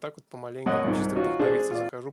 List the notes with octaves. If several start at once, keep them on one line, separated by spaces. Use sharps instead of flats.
F#2 C#4 D#5 F#5 D#6
C2 G#2
C#4 D#4 F4 F#4
G#3 D4 G#4 A4 C5
F4 D5